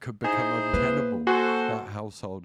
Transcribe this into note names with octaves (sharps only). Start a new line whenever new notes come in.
D#4 E4 G#4 C5 G#5
A#3 B4
F#4 A4 C5 G#5 C6